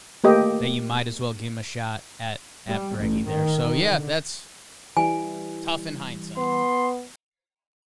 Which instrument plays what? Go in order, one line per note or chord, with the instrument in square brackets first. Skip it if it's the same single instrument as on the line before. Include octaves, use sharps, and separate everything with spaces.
[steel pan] A3 A#3 G4 D#5
[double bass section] G3
A1
D#3
D3
[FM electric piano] E3 G3 [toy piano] G#5
[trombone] B3 [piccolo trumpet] C6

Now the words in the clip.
that you might as well give him a shot at at Breggy there. So yeah, that's tough in hindsight.